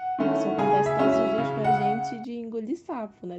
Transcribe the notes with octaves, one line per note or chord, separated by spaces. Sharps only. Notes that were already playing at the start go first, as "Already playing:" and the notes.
Already playing: F#5
D#3 A3 C#4 E4
C#3 G#4 G#5
E5
F#3 C#4 E4
E5
C#3
F#5